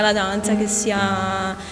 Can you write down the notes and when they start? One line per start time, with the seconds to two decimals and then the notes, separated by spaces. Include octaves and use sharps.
0.44 G#3 A#3 G4
0.95 G#2 G3